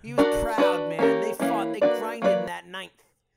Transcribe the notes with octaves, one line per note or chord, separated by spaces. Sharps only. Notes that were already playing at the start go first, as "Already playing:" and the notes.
D4 F#4 A#4 D5
D4 F#4 B4 D5
A#3 C#4 G4 A#4
E3 A#3 C#4 E4
A#3 D4 F#4 B4 D5
F#3 A#3 E4 B4 D5